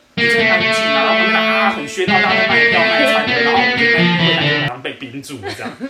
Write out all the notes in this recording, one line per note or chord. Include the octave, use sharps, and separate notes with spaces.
A#3
A3
A3
G#3
A3
A#3
A3
B3
A#3
B3
A#3
F3
E3
D3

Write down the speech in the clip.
一阵安静，然后旁边啊很喧闹，大家在卖票卖餐什么，然后我就那柜台就好像被冰住了这样，